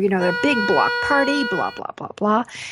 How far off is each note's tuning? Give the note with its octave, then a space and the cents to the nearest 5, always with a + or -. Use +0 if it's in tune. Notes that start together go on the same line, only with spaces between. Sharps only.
B4 -40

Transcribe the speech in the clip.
You know, the big block party, blah blah blah blah,